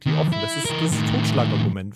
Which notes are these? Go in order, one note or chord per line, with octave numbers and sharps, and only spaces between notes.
D#2 D#3
E4
E3 A#4
A2 D#3